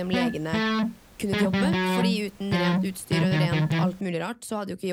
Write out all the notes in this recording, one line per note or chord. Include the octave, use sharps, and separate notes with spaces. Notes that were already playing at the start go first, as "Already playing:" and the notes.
B3
A3
G#3
G3
F#3
F3
E3
D#3
D#3
E3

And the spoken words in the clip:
de legene kunnet jobbe, fordi uten rent utstyr og rent alt mulig rart, så hadde jo ikke